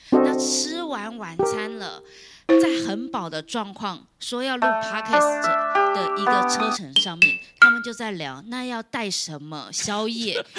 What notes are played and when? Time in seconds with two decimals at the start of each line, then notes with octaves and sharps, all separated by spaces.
0.12 C4 D4 F#4 A4 C5 D#5
1.39 G4 A#4
2.49 E4 C5
4.62 A3
5.13 D4
5.44 E5
5.75 G4
6.26 B3
6.60 D#6
6.96 G7
7.22 E7
7.62 F6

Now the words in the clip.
那吃完晚餐了。在很饱的状况，说要录 podcast 的一个车程上面，他们就在聊，那要带什么宵夜